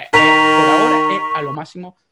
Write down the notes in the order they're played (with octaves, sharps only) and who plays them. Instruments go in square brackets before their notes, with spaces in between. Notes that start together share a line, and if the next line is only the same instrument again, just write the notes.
[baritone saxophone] D#3 [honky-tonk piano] A#4 [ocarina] C#6 [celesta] B6 F7